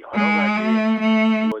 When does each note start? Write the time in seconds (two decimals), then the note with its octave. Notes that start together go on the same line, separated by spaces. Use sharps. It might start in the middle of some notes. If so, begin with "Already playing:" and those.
0.14 G#3
0.57 A3
1.00 A3